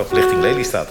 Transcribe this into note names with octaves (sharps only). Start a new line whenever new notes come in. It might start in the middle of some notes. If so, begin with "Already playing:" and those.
F#4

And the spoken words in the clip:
op, richting Lelystad.